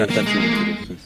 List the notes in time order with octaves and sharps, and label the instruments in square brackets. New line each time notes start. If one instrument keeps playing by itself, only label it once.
[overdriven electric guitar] A#3
G#3
A#3
G#3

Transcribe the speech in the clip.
Ah, está no sub-23, sim.